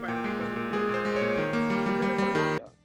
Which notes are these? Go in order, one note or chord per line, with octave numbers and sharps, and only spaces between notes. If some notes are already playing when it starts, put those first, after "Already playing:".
Already playing: A#3
A#2 G5
G#3
A#2
A#2
G#3 G#4
A#2
C5
G#3
C#5
A#2
D#3
A#3
G3
G3
G3
G3
D#3